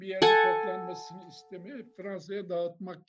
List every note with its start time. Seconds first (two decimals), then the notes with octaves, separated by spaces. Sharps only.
0.22 A4 F#5 G#5